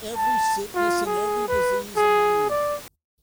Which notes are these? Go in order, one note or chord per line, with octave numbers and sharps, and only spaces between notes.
A5
F4
G#4
B4
G#4
D5